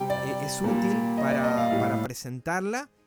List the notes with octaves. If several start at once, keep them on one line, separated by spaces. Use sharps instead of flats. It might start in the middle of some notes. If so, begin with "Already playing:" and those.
Already playing: C3 G3 G5
D5
A#2 G3
D#5
D5
D#5
F5
A2 G3 F5